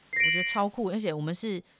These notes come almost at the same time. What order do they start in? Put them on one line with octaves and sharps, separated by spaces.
C7 A#6 D7 F#7